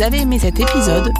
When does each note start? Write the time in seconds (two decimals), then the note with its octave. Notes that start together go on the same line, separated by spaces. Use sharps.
0.61 C4 C#6 D#6 F#6
0.86 C3